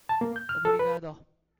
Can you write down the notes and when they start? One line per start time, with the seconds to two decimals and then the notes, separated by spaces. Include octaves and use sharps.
0.09 A5
0.21 A#3
0.36 G6
0.49 F6
0.65 A4
0.79 B4